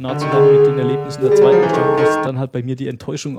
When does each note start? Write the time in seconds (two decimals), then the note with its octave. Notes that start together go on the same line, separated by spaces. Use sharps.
0.08 D3
0.21 D#3
0.32 D3 G#4
1.21 G4
1.27 G3 G#4
1.41 F#3
1.52 F3
1.62 E3
1.73 D#3 A4
1.98 D#3